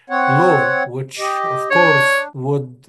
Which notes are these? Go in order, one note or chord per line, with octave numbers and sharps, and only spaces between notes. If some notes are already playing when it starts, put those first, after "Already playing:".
C4 C#5 F#5
G4 D#5
D4 C#5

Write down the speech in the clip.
law, which of course would